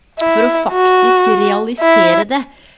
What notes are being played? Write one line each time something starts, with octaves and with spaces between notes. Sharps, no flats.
E4
F#4
E4